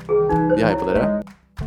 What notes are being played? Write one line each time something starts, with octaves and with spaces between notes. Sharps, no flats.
D#3 G#4
E3 D#4
F#3 C5
E3
F#3 E4
A3 C#5
G#3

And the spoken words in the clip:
Vi heier på dere.